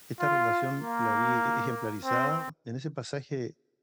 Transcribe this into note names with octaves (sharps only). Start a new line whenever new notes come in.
F4
A#3
C4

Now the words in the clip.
Esta relación la vi ejemplarizada en ese pasaje